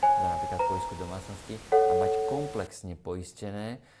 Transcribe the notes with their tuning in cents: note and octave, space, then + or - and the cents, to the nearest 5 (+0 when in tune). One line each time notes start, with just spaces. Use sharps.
C#5 -30 G#5 +0
B4 +35 A#5 +0
A4 +0 C#5 +10 F#5 +15